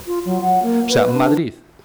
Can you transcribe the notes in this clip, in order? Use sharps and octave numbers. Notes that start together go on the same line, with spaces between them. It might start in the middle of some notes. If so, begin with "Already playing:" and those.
F4
F#3
F#5
A#3
B4
D4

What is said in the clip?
O sea, Madrid,